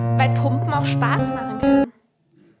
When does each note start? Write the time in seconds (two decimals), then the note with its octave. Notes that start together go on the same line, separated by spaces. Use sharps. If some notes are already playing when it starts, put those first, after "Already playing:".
Already playing: A#2
0.74 C#3
1.19 C4
1.63 C#4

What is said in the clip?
Weil Pumpen auch Spaß machen kann.